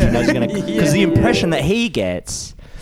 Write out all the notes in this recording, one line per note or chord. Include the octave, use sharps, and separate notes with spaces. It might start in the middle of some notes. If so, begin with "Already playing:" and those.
Already playing: D3 G3 B3
E4
D4
E4
D4
E4
E4 G4
G4 B4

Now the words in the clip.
He knows he's going to because the Yeah, impression that he gets